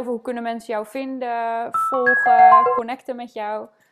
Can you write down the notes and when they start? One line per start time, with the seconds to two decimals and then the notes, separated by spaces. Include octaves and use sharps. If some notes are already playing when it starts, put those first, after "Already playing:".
1.74 E6
1.94 C#6
2.06 G#6
2.26 F#5
2.39 F#5
2.52 C6
2.66 B4